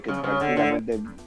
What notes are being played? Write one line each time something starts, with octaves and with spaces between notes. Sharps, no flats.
C#3
C#3
D3
D3